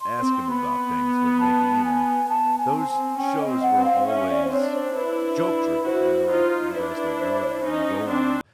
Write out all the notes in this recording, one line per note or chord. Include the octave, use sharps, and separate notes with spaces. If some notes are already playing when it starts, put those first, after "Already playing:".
Already playing: C6
C4
B3 B5
A5
G#5
B3 A5
G#5
C4
G#5
C#4 G5
D#5
C4
F#5
C4
F5
C#4 E5
D5
C5
C4 D4 C#5
C5
D4 E4 B4
E4 F#4 C5
D#4 F4
D4 E4 B4
B4
C5
C#5
C5
C#4 D#4
C4 D4